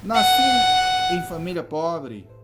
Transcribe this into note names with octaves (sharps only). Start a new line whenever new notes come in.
F#5